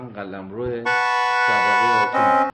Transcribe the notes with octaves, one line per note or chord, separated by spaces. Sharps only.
B4 F#5 A5 B5 C#6
C4 C#4 D#5